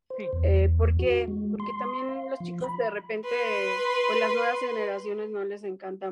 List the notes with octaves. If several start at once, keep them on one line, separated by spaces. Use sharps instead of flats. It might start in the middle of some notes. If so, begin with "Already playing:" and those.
C5
E2
F#4
G#3
C6
F5
F3
B5
B4 C6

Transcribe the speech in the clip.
Sí. Eh, porque, porque también los chicos de repente, pues las nuevas generaciones no les encanta